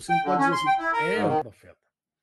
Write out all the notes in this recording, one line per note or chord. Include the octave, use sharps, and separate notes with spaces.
G5
D3
C#4
C6
G5
E4
A#4
G#2
D#3